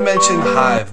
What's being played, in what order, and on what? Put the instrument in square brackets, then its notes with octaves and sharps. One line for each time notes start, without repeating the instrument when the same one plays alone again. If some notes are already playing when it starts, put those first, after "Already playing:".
Already playing: [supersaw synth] G3 [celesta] B4
[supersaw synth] A#3 [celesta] C#6
[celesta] B4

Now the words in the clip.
mentioned Hive